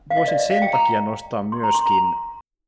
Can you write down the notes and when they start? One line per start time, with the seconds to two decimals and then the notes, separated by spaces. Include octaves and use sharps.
0.10 F5
0.17 D#5
0.28 D5
0.39 D#5
0.51 F5
0.62 G5
0.73 A#5
1.52 C6
1.63 A#5
1.74 C6
1.86 A#5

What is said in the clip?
voisin sen takia nostaa myöskin